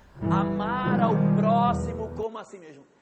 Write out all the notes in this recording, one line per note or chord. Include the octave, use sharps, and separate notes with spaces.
G1 E3
B2 D#3 F3 G3 G#3
E2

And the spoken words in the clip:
Amar ao próximo como a si mesmo.